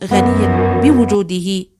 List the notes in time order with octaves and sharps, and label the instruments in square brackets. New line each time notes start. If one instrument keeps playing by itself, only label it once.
[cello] F#2 [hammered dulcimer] B3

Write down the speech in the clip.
غنيا بوجوده